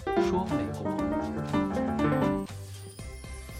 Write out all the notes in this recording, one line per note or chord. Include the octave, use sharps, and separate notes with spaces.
G4
G3 F4
D2
D2 D4
D3
G3 D#4
D2 D4
D#4
D2
D3
G3 D4
D2
C4
D2
D4
D3
C4
G3 D4